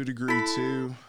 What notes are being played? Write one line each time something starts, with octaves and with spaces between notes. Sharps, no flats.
E4 A4 B5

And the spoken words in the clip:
a degree too.